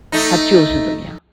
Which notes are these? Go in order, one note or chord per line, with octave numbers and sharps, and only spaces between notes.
A3 D#4